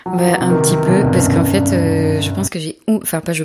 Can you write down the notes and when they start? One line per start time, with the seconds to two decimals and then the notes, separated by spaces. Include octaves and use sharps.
0.06 F#3
0.18 F#3
0.27 E3
0.40 C3
0.50 D#3
0.70 C3
0.87 B2
1.03 G2
1.19 F#2
1.35 F#2
1.57 G2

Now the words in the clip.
Bah, un petit peu, parce qu'en fait, euh, je pense que j'ai, enfin pas je